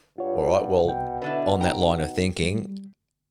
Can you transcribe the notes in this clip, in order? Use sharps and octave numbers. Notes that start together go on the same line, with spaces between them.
G2 F4 C#5 F#5
C2 B2 G5
D3 D4 E4 B4
D#4 G5 A#5
G3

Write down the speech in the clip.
All right. Well, on that line of thinking